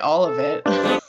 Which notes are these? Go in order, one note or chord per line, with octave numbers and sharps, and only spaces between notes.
A4
G2 D4 C5
F2 G3 G#3 B3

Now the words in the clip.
all of it.